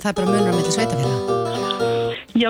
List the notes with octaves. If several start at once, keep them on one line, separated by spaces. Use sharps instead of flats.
G#4
A#2 G4
G#4
G3 B3 C#5
B4
A#2 E4
G3 B3
A#2 G4
E4
G3 B3
G4
A#2 A#4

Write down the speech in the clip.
það er bara munur á milli sveitafélaga. Já,